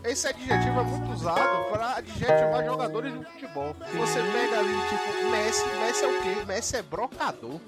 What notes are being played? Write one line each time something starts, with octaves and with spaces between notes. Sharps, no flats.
A#1 F#4 G#5
F4 A#4 C5 C#5
D#3
F#4 G#4 A5